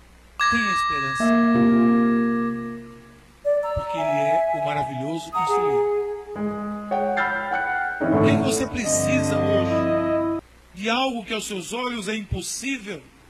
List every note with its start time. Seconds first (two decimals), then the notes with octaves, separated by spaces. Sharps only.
0.40 D6 G#6 A#6
1.20 A#3 E5
1.54 C3 A#3 F4
3.44 D5
3.64 A#5 E6
3.97 E5 G#5
5.34 F#5 A#5 D#6
5.48 G#4
6.36 G#3
6.91 C#5 F#5 G5
7.17 B5 E6 F6 G6 A6 C7
7.51 F#5 G5 F#6 C#7
8.00 E3 C4 C#4 D#4
8.12 A2 D3 A3 C#6
8.83 G2 D3 F3 C4 D#5
9.66 E4